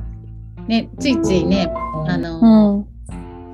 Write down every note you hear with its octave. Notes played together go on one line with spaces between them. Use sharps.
F2
E4
D2
C4
E5
C6
D#3
F2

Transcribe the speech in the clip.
ね、ついついね、あの、うん